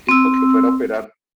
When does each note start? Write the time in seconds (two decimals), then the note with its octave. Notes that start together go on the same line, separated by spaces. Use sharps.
0.09 C4 E6